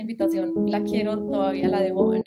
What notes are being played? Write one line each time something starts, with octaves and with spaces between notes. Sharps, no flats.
E4
G#3
G#3
C#4
F#3
A3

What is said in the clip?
invitación la quiero, todavía la dejo en,